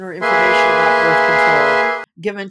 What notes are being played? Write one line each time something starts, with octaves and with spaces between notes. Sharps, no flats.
A#3 G#4 B4 E5 G#5 C6